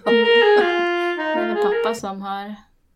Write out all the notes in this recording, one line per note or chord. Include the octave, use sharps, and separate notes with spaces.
A#4
A#4
G#4
F4
D#4
F4
G#4
A#4